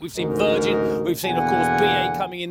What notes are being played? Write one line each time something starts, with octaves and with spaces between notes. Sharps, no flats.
A1 D2 G#2 D#4 F#4 A#4
E2 B2 D3 A#3 F#5 G#5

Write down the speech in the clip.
we've seen Virgin, we've seen, of course, BA coming in